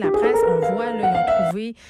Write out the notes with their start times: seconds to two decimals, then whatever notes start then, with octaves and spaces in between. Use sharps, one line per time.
0.04 G4
0.14 G#4
0.24 A4
0.34 A#4
0.42 B4
0.62 F5
1.03 F#5
1.15 F5
1.28 E5